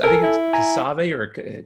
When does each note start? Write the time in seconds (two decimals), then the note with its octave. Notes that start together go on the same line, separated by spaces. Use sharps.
0.03 A4 A#4 G#5
0.23 E4
0.53 G#5 A#5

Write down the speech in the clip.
I think it's cassave or